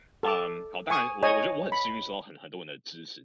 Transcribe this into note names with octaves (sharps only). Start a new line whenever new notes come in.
A4 A5 D6
G#5 C#6 D#6
C#5 D#5 G#5
B5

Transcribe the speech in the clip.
嗯，好，当然我我觉得我很幸运收到很很多人的支持。